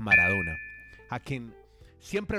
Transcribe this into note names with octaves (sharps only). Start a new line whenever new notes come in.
A6 D7 D#7